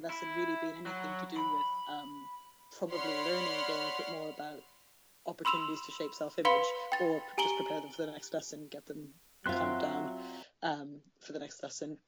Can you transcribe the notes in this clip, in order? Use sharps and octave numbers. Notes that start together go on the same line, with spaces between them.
E4
F#3
B5
C#5 D5 F#5 B5 C6 F6
B5 C6 E6 E7 F7
B4 F5 B5 C6 C#7 G7
G5 A6
G4 G#5 A#5 D7 F#7 G7
F#3 C4 F4 E5 C6 F#6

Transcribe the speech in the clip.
lesson really being anything to do with um, probably learning gains, but more about opportunities to shape self-image or just prepare them for the next lesson, get them calmed down um, for the next lesson.